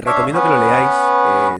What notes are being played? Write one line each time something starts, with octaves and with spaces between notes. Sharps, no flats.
D4 C#5 E5 F5
B3 C#4 B4